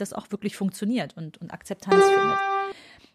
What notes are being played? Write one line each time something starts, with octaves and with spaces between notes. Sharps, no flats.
G4